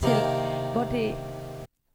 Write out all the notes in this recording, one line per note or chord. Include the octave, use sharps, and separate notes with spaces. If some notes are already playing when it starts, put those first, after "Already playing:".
C3 D#3 A#3 D4 A#4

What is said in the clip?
til, hvor det,